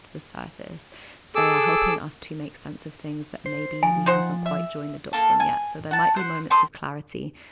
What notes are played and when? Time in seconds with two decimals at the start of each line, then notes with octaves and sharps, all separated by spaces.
1.35 G#4 A4 D6 E6
3.46 C5
3.83 F3 G#5
4.06 D#4 C5 F#5
4.46 E5
5.13 A#3 A4
5.40 G#5
5.91 F#5 A5
6.16 C5 F#5
6.50 G4 A4 C6 D#6